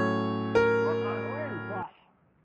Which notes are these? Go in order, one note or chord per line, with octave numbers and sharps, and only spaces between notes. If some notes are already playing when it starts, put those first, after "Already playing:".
Already playing: A2 F#3 A3 C#4 C#5
A#4